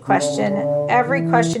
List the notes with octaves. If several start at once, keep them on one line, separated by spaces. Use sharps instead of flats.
C#3
D3
C#3
D3
E3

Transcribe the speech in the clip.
question. Every question